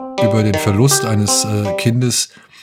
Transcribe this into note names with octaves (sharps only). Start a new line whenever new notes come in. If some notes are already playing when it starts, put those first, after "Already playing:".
Already playing: C4
G3
D#3
G4
C4
G3